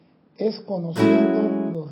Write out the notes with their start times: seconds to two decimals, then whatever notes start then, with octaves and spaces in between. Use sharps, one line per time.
0.96 F#3 G#3 A3 C#4 E4 F#4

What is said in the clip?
es conociendo los